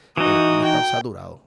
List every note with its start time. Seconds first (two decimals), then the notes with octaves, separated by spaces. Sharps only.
0.17 E3 D#4 F#4 D#6
0.64 G5